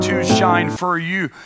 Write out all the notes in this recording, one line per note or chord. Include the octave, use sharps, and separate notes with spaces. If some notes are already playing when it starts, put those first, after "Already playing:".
Already playing: G2 F#3 D#4
C4
A2
D4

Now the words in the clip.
to shine for you.